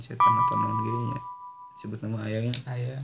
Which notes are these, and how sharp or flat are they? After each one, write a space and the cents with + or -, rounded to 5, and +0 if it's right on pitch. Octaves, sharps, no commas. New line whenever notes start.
B5 +0 D6 +0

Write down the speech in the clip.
setan atau non ge nya. Disebut nama ayahnya aya.